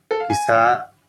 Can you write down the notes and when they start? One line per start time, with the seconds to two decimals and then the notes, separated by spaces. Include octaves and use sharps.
0.11 A4
0.20 F5
0.30 G#5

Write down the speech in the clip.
quizá